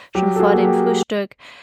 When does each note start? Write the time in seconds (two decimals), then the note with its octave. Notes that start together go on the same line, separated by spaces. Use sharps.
0.15 F#3 G4
0.36 A4
0.39 F#4 G#4
0.53 A#3
0.65 G4 A4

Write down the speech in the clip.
Schon vor dem Frühstück